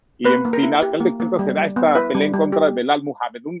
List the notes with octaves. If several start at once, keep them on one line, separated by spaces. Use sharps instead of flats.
A#3 B4
A#3
A#4
E4
G4
A#3
A#3
G3
G3
B3
E4 B4
G3
G3
G4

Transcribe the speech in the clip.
y en final de cuentas se da esta pelea en contra de Belal Muhammad, un